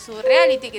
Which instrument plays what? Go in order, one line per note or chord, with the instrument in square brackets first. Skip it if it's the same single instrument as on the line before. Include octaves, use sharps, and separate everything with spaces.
[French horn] C5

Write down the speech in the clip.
su reality que